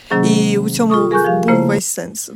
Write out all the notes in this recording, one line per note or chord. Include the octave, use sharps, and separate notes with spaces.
C3 D#3 F#3 A#3 C#4 G#4
F4 A4 C#6 D#6
G#4 A#4 G#5 C#6 F#6 G6
F3 G4 F5
C#3 A3 A#3 E4 C5